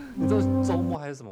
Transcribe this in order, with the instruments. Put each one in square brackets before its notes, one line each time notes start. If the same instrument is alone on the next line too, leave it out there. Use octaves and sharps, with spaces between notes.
[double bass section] G2 G3 [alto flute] C4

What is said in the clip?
你知道周末还是什么？